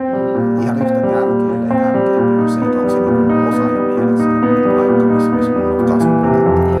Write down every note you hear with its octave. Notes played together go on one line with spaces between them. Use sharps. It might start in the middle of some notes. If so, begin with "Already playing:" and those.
Already playing: C4
G3
A#2
A#2
C4
G3
A#2
A#2
C4
G3
A#2
D#4
B3
G3
A#2
D#4
B3
G3
A#2
D#4
B3
G3
A#2
D#4
B3
G3
A#2
E3
C3
F2